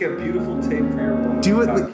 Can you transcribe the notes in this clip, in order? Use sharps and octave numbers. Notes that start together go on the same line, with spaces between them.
F3
D#2 F#3
D#3 G#3
C#4
D#2 C4
D#3 C#4
D#2 D#4
D#4
D#3 C4
G#3
D#2
D#3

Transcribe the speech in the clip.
Make a beautiful tape for your woman. Do it. podcast.